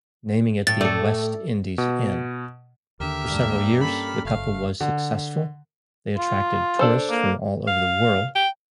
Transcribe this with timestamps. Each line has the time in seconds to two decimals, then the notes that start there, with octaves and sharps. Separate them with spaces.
0.67 A2 A6
0.81 A3 A4 D5
1.78 B2
3.00 D#2 D3 G4 A#4 E5 F6
3.29 G2 A#3
3.81 C#4 A4 B5
4.25 F#1 A3 F5
4.81 D3
6.17 F4
6.79 D4 A4 C5
7.10 A#3
7.68 F5
8.35 G5